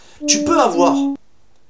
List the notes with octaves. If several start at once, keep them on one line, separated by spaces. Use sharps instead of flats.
D4
C#4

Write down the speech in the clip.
Tu peux avoir